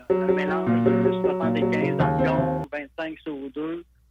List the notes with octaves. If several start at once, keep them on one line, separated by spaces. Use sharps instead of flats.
F#3
F#3
F#4
A#2
F#3
F#3
F#3
A#2
F#3
C#3
D#2
C4
D#2